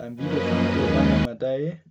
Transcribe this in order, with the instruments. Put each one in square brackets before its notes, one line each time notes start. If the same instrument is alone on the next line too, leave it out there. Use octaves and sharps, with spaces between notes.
[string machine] F#2 F3 A#3 C#4 B4 D#5
D#2 D#3 G#3 C#4